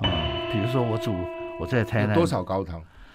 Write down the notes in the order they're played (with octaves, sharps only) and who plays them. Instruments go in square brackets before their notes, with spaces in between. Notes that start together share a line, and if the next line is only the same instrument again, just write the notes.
[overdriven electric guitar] E4 F4 [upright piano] F#7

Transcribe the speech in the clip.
嗯，比如说我煮我在台南多少高汤？